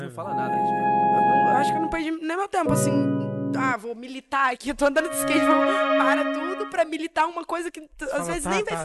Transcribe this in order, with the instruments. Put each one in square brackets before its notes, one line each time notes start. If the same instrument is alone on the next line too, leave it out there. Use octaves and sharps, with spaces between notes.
[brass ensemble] C2 F3 G#3 G#5
[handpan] A#2 C#3 G3 C#4 B4 D#5
[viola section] C#4 D#5